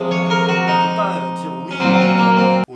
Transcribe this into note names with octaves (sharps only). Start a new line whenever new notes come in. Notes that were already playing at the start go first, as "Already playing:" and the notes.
Already playing: C3 F3 G#3
C#5
A#4
F#4
D#4
C#4
A#2 F#3 C4
C4
C#4
A#3
C4